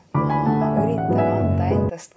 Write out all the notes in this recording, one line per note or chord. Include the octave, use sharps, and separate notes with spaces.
D2 B5 D6
G#5 B5
D3 A3 F#5 A5
E5 G#5
A1 E5 G#5
F#5
G#2 F#3 B3
E5 G#5
F#1
B2 G#3 B3